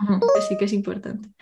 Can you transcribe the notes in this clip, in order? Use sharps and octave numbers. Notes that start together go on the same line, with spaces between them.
A#4
C#5
D#5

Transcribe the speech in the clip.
sí que es importante.